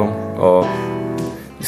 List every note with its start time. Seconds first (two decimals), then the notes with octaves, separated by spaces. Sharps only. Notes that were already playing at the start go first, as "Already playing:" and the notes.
Already playing: G2 E3 A3 C#4
0.62 E2 B2 G3 B3 E4